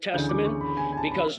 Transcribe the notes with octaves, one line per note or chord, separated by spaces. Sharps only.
D2 C#3 E3 G6
D6
C#6
B5
G#5
G#5
A5
B5